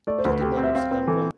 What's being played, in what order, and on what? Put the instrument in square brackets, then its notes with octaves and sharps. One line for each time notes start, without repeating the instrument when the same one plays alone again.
[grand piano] A3 [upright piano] D5
[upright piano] C5
[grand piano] D2 [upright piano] B4
[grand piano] G4 [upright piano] A4
[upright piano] C5
[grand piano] C4
[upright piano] E5
[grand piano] C4 [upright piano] F5
[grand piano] C4 [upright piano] B4
[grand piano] E3 [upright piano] A4